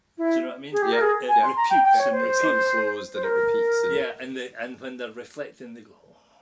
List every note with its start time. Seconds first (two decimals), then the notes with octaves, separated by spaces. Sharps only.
0.17 E4
0.72 G#4
0.82 G4
0.92 A#4
1.01 G#4
1.28 G#5
1.43 C6
1.56 A#5
1.70 G5
1.84 G5
1.98 C#5
2.11 C5
3.14 C5
3.23 A#4